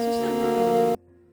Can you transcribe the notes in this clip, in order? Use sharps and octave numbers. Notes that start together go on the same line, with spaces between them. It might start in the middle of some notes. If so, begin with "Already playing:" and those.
Already playing: A#3
D2
D2
D2